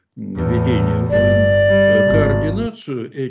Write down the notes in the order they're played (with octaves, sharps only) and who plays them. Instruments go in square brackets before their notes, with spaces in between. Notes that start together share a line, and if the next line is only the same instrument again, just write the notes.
[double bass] E2 A2
[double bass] G1 [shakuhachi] D5
[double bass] G3
G#1